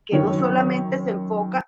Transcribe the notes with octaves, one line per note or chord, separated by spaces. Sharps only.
F#2 D#3 C#5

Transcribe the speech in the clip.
que no solamente se enfoca